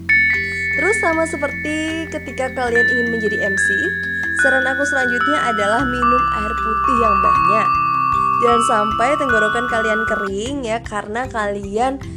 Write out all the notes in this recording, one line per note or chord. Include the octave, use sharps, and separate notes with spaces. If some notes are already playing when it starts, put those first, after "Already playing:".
A6 C#7
B6
A6
G#6
F#6
E6
D6
C#6
D6
C#6
D6
D6
E6
F#6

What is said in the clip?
Terus sama seperti ketika kalian ingin menjadi MC, saran aku selanjutnya adalah minum air putih yang banyak. Jangan sampai tenggorokan kalian kering ya karena kalian